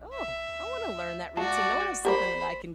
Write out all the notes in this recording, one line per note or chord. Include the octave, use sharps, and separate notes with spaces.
E5
G#3 F4 F#4 D5 A5
G4 A#4 C5 D5 B5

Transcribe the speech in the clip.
oh, I want to learn that routine. I want to have something that I can